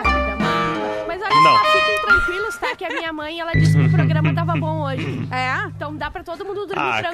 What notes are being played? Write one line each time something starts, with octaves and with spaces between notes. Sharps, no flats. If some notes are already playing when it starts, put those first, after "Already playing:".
C2 C4 D5 D6 D7
A#2 E3 G#3 A#4
G#2
C6
D#5
F6
G#1 B6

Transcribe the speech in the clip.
rápida, uma pila. Mas olha Não. só, fiquem tranquilos, tá? Que a minha mãe, ela disse que o programa tava bom hoje. É? Então dá pra todo mundo dormir Ah, tranquilo.